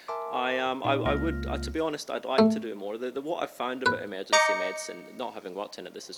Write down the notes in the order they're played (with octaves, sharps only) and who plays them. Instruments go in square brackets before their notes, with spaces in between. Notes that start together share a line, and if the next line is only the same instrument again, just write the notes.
[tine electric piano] A#4 E5 G#5 A5 C6 D6
A#2 D#4 D5
C#2 A#3 F4 F6 A#6
[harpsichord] A3
B4
[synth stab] D#5 A#5 D6 G6 A#6 C#7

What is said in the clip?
I, um, I, I would, uh, to be honest, I'd like to do more. The, the, what I've found about emergency medicine, not having worked in it, this is